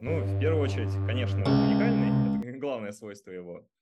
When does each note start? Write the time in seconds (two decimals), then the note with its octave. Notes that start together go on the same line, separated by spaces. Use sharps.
0.07 G2
1.46 C#2 C3